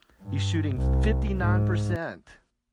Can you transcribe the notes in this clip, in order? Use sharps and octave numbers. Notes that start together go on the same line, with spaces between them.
G2
C2
G#2